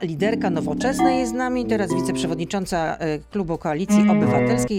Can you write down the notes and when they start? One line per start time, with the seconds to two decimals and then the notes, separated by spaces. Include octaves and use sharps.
0.19 D1
0.81 D#5
0.99 E4 F#5 D6
1.62 A2
1.90 C3 F4
3.88 G#3
4.21 B2